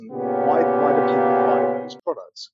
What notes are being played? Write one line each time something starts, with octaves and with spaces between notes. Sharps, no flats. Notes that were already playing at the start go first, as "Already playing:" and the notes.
A#2 C#3 B3 C#4 G4